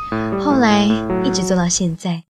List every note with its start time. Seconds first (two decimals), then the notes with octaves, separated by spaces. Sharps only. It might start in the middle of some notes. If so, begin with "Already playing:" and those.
Already playing: D#6
0.12 A2
0.32 G3
0.50 A2
0.70 A2
0.90 A2
1.10 F#3